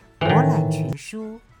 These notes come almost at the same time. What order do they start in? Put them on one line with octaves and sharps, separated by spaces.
E3 A2 D#3